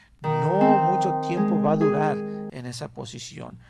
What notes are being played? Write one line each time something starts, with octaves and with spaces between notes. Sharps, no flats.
D#3
C4
G#3
G#4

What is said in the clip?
no mucho tiempo va a durar en esa posición.